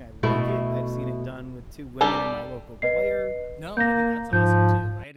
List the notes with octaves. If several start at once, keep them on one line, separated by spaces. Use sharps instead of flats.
B2 A3 E4
G3 D4 G4 A4 A#5
B4 D#5 C7
A#3 G6 A#6
G#2 F3 G6